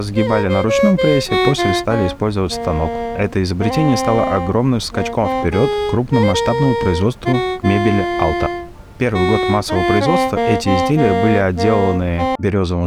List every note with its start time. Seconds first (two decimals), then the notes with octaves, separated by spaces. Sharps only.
0.16 C5
0.27 A#4
0.48 C5
0.68 C#5
0.98 C5
1.28 F#4
1.58 F4
1.89 C#4
2.49 A#3
3.61 A#3
3.70 C4
4.91 A#3
5.22 C4
5.52 G#4
6.13 A#4
6.23 C5
6.34 A#4
7.25 F4
7.34 F#4
7.64 F4
9.15 F#4
9.69 D#4
9.75 F4
10.01 C#4
10.06 C4
10.36 A#3
10.66 C4
10.97 A#3
11.56 A#3
12.17 C4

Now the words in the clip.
сгибали на ручном прессе, после стали использовать станок. Это изобретение стало огромным скачком вперед к крупномасштабному производству мебели Alta первый год массового производства эти изделия были отделаны березовым